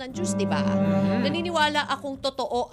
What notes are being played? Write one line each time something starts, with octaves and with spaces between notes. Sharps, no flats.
G#2 G3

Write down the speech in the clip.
ng Diyos, di ba? Naniniwala akong totoo